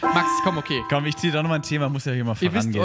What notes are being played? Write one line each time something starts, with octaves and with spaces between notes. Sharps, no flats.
E4 G5 C6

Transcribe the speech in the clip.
Max, komm, okay. Komm, ich ziehe doch nochmal ein Thema, muss ja hier mal Ihr wisst vorangehen.